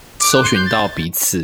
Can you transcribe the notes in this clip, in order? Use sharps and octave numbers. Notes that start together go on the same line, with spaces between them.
D6
F#6
C6
G6
A6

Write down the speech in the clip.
搜寻到彼此。